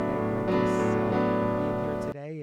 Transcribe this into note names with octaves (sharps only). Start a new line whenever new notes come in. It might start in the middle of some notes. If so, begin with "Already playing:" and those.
Already playing: A2 F#3 B3 D4 E5
A2
F#3 B3 D4
A2
F#3 B3 D4
A2